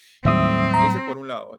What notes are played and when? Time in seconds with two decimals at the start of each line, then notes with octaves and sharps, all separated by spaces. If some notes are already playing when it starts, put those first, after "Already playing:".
0.25 D#2 A2 F#3 G3 C4 E5 D#6
0.74 A#5